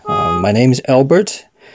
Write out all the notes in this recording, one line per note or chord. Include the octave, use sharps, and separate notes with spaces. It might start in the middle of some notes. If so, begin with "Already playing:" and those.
G#4